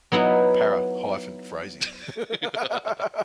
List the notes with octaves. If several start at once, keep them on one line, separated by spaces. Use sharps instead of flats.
F#3 B3 D#4 E4